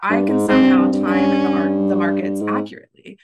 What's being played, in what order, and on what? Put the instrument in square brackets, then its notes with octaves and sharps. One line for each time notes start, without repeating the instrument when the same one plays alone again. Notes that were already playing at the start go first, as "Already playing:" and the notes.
[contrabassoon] G2
G#2
[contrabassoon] G#2 [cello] C4
[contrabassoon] G2
G2
G2
[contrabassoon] G2 [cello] C#4
[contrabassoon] G2
G#2